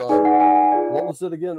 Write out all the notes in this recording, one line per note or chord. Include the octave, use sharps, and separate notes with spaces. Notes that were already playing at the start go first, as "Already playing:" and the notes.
D#4 G#4 B4 D5 G#5
F#5
G#5
F4 G#4 D5